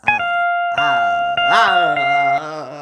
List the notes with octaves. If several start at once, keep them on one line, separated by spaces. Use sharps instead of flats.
G#5
F5
F5
F5
F5
F5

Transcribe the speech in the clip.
ah, ah,